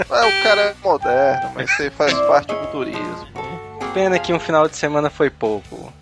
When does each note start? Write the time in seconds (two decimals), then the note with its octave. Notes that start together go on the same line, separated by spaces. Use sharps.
0.22 G4
1.03 G5
2.08 C4 E4 C5 D5
2.49 E4 G#4 C#5 D#5
2.93 F3 G#3
3.36 F#4 A4
3.80 A#3 C4 F#4 G#4 G5
4.13 F3 G#4 F5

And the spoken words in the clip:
É, o cara é moderno, mas isso faz parte do turismo. Pena que um final de semana foi pouco.